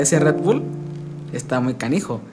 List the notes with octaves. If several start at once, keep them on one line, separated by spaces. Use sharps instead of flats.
D3 F3